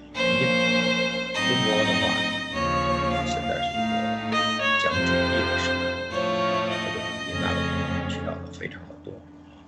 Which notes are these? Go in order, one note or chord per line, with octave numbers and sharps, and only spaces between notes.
A#2 F3 A#3 C#4 C5
A2 F#3 C4 D#4 D#5
D#2 C#3 F3 C#5
F5
A2 A3 D#4
D#5
C#5
F2 C3 F3 C5
A2 F3 A3 C#5
D#5
F2 C#3 A3 C#4